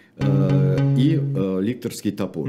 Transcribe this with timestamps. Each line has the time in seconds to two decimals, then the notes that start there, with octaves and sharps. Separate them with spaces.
0.21 C#3
0.49 C#3
0.77 C#3